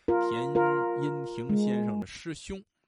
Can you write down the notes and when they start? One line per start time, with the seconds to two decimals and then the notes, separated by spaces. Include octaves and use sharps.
0.08 F4 A#4
0.55 F4 A#4
1.49 G#3